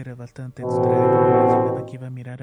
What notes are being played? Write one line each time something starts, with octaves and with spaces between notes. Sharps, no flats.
A1 B2 C4